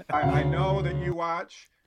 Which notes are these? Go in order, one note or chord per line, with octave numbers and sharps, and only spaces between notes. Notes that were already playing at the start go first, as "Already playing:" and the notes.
F#5
D2 C#3 F5